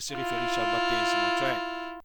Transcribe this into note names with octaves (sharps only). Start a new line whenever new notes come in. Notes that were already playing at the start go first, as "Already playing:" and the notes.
E4 F4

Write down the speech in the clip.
si riferisce al battesimo, cioè